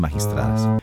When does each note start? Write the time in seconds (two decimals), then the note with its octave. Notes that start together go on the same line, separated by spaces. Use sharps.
0.12 G#2
0.42 A2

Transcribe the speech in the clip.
magistradas.